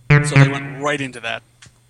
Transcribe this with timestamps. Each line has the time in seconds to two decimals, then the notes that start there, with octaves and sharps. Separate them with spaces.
0.10 D3
0.36 C#3